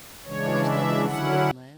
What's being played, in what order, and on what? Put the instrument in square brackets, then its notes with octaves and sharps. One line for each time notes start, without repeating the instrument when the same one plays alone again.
[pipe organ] C#3 E3 G#3 D4 C#5
E5
D3 F#3 C#4 E4 F#5